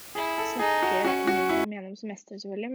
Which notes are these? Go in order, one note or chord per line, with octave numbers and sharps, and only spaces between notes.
E4 G#4
A4
D#4 G#4
F#4
C#4 F#4
F#4
E4